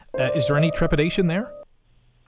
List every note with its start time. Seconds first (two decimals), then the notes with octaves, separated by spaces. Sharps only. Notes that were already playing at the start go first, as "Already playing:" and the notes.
0.14 C5
0.20 D5
0.58 D#5